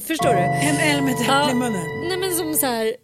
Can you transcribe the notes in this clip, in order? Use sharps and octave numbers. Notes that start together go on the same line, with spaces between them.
F#1 E2 A4 F5 B5 C#6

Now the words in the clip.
förstår du? En älg med ett äpple i munnen. Nej men som så här